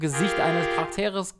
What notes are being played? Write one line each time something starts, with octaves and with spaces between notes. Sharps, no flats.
F4 G4 G#4 A#4